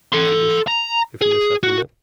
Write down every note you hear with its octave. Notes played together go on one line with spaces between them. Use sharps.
A4 C6
A#5
G#4
F#4